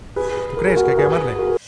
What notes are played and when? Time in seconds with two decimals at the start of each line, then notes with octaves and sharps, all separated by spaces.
0.16 G#4 B4
0.57 A#4
0.67 G#4
0.76 F#4 A#4
0.88 A#4
0.98 G#4 B4
1.38 F#4 A#4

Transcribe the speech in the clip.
¿Tú crees que hay que llamarle?